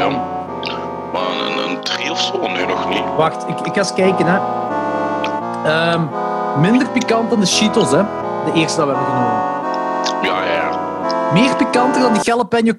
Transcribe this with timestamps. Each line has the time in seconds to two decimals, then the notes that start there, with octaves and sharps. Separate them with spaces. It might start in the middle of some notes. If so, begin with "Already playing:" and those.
Already playing: F2 D3 F#3
0.45 E2 C3 F3 A#3
1.16 D#3 G#3 C4
1.87 A#2 F#3 B3
2.56 F2 C#3 F#3 A3
3.27 F3 G#3 B3
3.98 A#2 F3 G#3 B3
4.68 G#2 F3 A3 D4
5.39 A#2 F3 A#3
6.09 F3 G#3 B3
6.80 A#2 G3 C4
7.50 E2 B2 G#3 B3 E4
8.20 A#2 F3 G#3
8.91 C#3 F#3 B3 D4 F#4
9.61 F3 A3 C4 D#4 F#4
10.31 G2 D#3 F#3 B3 E4
11.02 F3 A3 C4 E4
11.73 D3 F3 A#3 D4 G4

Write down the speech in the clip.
jong. Maar een, een drie of zo? Nee, nog niet. Wacht, ik, ik ga eens kijken. Hè. Ehm, minder pikant dan de Cheetos, hè. De eerste dat we hebben genomen. Ja, ja, ja. Meer pikanter dan die jalapeno